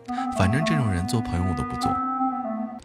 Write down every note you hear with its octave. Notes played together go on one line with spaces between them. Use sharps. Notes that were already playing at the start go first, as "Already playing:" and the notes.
B3
C4
B3
A3
B3
A3
B3
C4
C4
B3
A3
B3